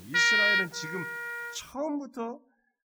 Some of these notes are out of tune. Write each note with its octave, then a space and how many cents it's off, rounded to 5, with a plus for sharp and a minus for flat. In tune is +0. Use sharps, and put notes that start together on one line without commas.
A#4 +20
A#4 +30